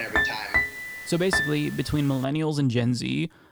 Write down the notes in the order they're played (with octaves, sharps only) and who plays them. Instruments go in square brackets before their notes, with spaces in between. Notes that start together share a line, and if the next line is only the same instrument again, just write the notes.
[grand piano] A6
B6
A6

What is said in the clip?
every time. So basically, between millennials and Gen Z,